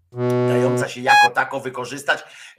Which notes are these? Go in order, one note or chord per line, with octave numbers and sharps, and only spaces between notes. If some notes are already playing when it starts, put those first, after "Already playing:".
B2
G#5